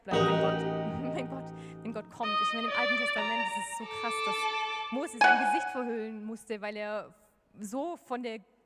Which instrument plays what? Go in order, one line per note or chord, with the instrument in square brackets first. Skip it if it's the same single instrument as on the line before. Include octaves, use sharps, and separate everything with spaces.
[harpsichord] A1 F#4 A#5 [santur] D#4 [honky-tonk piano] G4 A#4 D#5
[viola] D#5
D5
A#5
[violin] A4 D6
[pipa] F#5 G#5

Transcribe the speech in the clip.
bleibt, wenn Gott, wenn Gott, wenn Gott kommt. Ich meine, im Alten Testament ist es so krass, dass Mose sein Gesicht verhüllen musste, weil er so von der